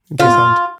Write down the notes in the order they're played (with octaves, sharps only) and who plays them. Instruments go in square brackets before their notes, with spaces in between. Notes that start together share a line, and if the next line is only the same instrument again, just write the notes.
[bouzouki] F4